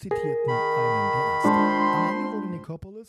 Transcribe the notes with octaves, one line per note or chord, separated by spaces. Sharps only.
G#4 A#4
D#3 B5
G#3 D4 F4 C5 A5 C6